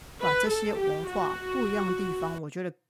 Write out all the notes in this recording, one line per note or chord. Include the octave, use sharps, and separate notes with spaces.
B4
A4
G4
F#4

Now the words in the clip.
把这些文化不一样的地方，我觉得。